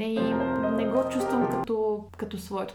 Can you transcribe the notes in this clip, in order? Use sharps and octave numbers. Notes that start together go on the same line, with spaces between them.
F2 C3 F3 C5
A#4
C5
A#4
D#5
C5
D#5
G4
A#4
C3 F3 G4